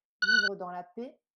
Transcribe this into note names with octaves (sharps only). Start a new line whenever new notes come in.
F#6